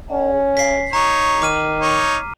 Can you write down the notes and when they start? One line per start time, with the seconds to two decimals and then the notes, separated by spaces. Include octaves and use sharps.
0.12 C#4
0.57 B6 C7
0.93 D#4 C#5 A#5
1.42 D#3 D6 F6 D#7
1.81 D#4 C#5